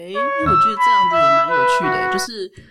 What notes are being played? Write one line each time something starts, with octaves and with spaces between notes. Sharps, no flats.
C#5
E6
B5
E5
B4
F#4